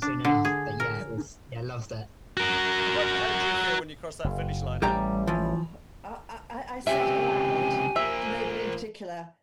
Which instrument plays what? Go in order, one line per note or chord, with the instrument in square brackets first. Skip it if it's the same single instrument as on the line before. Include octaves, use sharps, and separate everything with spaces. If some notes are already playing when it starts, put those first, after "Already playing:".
[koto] D4
D3
G#4
A#4
[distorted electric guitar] F#4 A#4
[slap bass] F#1
[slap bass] A1 [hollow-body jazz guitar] G3 G4 A#5
[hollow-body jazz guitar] E3 F3
[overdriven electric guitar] C#2 C3 [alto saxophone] G4 [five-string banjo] E5 [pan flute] G#5
[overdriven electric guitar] F3 A#3 [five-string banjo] E5